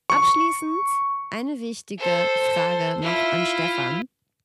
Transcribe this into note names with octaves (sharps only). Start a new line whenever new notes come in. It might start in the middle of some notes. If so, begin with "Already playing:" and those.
C#6
A4 C5
E4 F4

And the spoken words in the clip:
Abschließend eine wichtige Frage noch an Stefan.